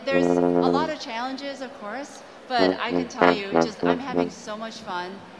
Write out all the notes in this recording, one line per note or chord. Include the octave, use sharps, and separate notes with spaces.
F2
F#2
F2
F2
E2
F2
F2